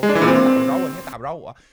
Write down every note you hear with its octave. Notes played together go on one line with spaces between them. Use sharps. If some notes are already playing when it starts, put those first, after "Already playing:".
G#3
D4
E3
A#2
C4